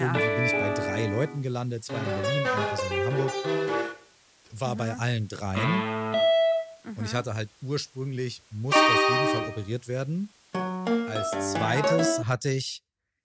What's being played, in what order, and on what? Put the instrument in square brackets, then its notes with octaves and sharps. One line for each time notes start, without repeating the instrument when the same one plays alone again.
[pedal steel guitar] D4 E4 D5 [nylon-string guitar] A4
[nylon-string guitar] B2 G#4
[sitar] C3
F#3
C#5
B3
G3
C5
G4
A2
G4
D#3
A2
[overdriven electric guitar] A2
E5
[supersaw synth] D#4 G4 [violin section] D#5 [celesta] C#6 D7 F7
[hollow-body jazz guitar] F#3
A#3
E5
G2
E3
C#5
E4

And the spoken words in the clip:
irgendwie, bin ich bei drei Leuten gelandet, zwei in Berlin, eine Person in Hamburg, war bei allen dreien. Und ich hatte halt ursprünglich, muss auf jeden Fall operiert werden. Als zweites hatte ich,